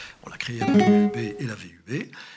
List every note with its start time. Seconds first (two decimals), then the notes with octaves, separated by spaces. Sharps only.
0.61 G4
0.68 C#4
0.74 G#3
0.80 F#4
0.86 G#3